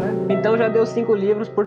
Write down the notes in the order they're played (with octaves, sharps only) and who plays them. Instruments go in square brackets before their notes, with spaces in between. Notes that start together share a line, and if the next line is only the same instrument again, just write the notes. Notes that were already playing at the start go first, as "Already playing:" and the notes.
Already playing: [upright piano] C3 D#3 F#3 A3
E5
D#5